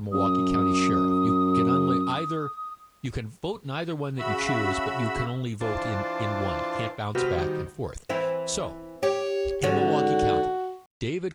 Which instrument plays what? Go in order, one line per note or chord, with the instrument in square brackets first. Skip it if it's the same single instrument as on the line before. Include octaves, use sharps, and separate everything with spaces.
[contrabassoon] F#2 [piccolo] D#6
[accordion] C#3 F#4 E5 B5 E6
[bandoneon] E3 F4 [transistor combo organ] D4 C5 A5
[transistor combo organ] C3 B4 F6 [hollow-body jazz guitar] F#4 G4 C5
[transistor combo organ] D#3 G3
[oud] E3 C4 E4
[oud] G4 [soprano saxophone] C#5
[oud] G#2 D3 C#4 [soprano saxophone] F#4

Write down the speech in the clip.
Milwaukee County Sheriff. You can only either you can vote in either one that you choose, but you can only vote in in one. You can't bounce back and forth. So, in Milwaukee County, David